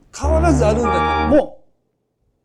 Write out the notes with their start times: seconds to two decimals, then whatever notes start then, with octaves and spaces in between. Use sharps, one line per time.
0.23 D2
0.83 D#2 A#4 G#5 D6